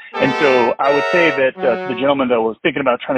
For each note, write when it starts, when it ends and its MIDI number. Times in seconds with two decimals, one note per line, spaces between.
0.14 0.67 56
0.14 0.67 58
0.14 0.67 59
0.14 0.67 67
0.14 0.67 69
0.84 1.38 68
0.84 1.38 70
0.84 1.38 73
0.84 1.38 76
0.84 1.38 78
0.84 1.38 82
1.56 2.01 54